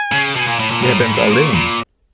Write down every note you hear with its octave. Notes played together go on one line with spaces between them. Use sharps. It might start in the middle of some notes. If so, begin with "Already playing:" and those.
Already playing: G#5
C#3
B2 G#5 A5
A#2
A2 A5
A#2
A2 A#5
G#2 B5
A2
A#2 C#6 D#6
A#2 B5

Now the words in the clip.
Jij bent alleen.